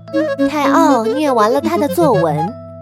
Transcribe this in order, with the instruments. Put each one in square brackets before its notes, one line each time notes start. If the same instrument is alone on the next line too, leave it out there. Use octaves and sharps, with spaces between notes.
[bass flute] D#4 [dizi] C#5
[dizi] D#5
C#5
[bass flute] C#4 [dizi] C#5
[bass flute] C#4 [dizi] C#5
[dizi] C5
A4
C5
C5
A4
A4
[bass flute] A3 [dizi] E4
[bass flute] G#3 [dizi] G#4
[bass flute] F#3 [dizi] C5
[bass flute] E3 [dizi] C5
[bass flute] D#3 [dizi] C#5
[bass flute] D#3
[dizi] G#5